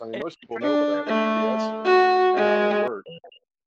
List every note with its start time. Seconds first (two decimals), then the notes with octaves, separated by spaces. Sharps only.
0.62 D4
1.07 A3
1.85 F#4
2.36 G#3